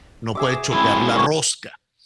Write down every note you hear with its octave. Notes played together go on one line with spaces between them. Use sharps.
G#4 E5 D6
G#3 C4 E4 F#4
A#3 C#6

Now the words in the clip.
no puede chopear la rosca.